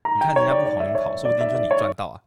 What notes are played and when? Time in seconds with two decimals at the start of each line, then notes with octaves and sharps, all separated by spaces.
0.05 A#5
0.21 G5
0.36 C#5
0.51 D5
0.66 D5
0.80 E5
0.95 C#5
1.25 D5
1.41 E5
1.55 D5
1.71 C#5